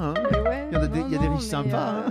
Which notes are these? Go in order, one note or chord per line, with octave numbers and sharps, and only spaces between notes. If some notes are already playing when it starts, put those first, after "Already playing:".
Already playing: C2
D#5
C#5
C2 D#5
E5
C2 D#5
C2
C3